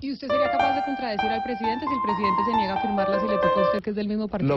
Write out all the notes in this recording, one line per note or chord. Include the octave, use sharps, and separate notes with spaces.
D5
F5
G5
G5
A5
C6
A#5
C6
A#5
A5
G5
D5
C5
D5
C5
D5